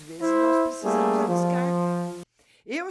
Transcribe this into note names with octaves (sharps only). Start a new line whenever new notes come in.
E4 C5
G3 A3 A#3 G#4
F3